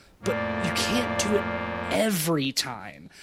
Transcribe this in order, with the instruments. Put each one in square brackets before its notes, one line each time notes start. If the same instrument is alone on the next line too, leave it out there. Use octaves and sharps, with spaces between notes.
[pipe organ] F2 A#3 [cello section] A2 D5